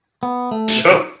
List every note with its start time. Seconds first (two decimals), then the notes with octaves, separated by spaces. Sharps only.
0.23 B3
0.51 A3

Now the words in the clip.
Sure.